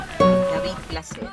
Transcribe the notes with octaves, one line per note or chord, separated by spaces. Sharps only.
B2 F#3 C#5